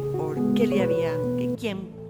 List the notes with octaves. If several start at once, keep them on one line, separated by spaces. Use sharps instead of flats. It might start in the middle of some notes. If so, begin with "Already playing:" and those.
Already playing: C#3 G#4
F#4
G#3 B3 G#4
C#5
B2 B4
B3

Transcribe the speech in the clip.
por qué le habían, que quién